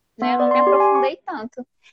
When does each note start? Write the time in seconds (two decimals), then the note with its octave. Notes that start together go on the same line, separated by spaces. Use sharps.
0.22 B3
0.40 D5
0.51 C6
0.67 G4
0.80 G#5
0.95 C#6